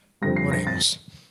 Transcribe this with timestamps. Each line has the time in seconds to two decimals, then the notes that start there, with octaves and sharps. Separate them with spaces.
0.21 F2 D3 G3 A#6
0.36 C7
0.52 A#6
0.67 A6